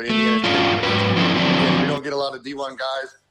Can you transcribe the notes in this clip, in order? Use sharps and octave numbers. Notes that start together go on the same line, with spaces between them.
A3
G2 C#4 D4 F4
G#2 F#3 B4
F3 C#4 D4 E4 F4 A4
D3 F3 F#3 C4 D4